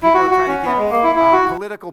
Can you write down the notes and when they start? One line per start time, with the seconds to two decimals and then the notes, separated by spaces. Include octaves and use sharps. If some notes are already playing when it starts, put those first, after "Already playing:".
0.03 E4
0.14 F#4
0.31 F#4
0.47 C#4
0.65 B3
0.77 G#3
0.90 A#3
1.03 E4
1.15 E4
1.32 F#4